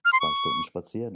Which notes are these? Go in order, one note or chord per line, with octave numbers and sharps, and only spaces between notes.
F6
C6
C#6